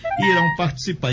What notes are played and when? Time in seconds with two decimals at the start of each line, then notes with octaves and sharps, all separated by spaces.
0.05 E5
0.11 G5
0.16 F5
0.22 A#5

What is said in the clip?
irão participar.